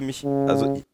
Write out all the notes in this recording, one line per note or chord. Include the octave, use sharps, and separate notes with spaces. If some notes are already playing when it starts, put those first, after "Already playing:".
C#3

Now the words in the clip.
mich, also ich,